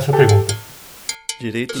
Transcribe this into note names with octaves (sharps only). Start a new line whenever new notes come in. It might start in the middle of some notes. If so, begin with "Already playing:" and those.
G4 A4